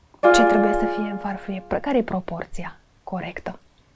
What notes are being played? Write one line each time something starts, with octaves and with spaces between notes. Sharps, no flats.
F4 G#4 D5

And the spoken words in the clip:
ce trebuie să fie în farfurie, Pr- care e proporția corectă?